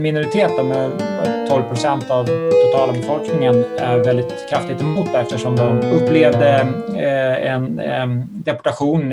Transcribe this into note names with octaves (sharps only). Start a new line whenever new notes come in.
A4
F4
G3
D4
A#3
A#2
D#4
C4
E3
G#4
E4
A3
E3
B3
E3
F3
C#4
F3
G#4
F4
A3
B2
B3
B2
A#2
A#3